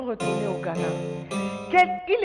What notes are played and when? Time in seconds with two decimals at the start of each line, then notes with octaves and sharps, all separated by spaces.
0.20 F2 D3 F3 F4
0.75 F2 D3 F3
1.31 G#2 G3 G4